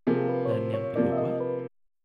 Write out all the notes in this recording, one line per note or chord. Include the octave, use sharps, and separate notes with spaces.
C3 F3 A#3 G#4
B4
C#5
C5
C#5
C3 F3 A#3 D5
E5
D#5
B4